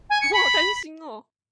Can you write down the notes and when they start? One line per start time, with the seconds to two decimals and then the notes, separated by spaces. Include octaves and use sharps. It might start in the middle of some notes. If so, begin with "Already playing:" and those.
0.10 G#5
0.21 C#7
0.33 B5